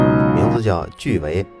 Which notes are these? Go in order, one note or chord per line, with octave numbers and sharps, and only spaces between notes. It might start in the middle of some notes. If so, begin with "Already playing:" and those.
Already playing: C#2 B2 F#3 D#4 D#5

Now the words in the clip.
名字叫聚维